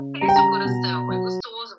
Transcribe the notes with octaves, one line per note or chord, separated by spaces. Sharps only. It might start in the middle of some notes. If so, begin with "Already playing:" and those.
Already playing: C#3
G3 A#5
G5
A#5
B2
F#3